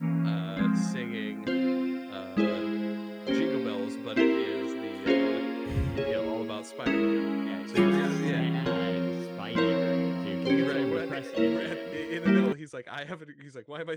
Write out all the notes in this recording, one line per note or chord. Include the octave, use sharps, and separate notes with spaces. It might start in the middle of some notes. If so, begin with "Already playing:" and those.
Already playing: E3 A#3 C#4
F3 G#3 C4
C4 F4 C5
G#3 E4 G#4 C5
A#3 C#4 G4 C5
C4 E4 G4 A#4
A#3 C#4 F4 G#4 C5
A#3 E4 G#4 C#5
G#3 C#4 E4 A#4
E3 G3 C#4 F4 G#4
F3 C4 F4 A#4 C#5
F3 C4 E4 A#4 C#5
C#4 G4 C5
A#3 E4 A#4 C#5
G3 A#3 E4 G4